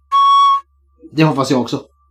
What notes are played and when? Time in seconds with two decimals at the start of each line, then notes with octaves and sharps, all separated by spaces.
0.12 C#6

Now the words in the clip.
Det hoppas jag också.